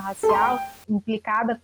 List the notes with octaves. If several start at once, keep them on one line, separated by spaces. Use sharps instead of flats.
A4
C6
A#5
G5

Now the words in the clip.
racial implicada